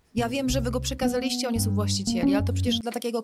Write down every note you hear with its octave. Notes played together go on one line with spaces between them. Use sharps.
B2
C2
B3
G2
A#3
C#4
F#2
A#3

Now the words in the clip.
Ja wiem, że wy go przekazaliście, on jest u właścicieli, ale to przecież dla takiego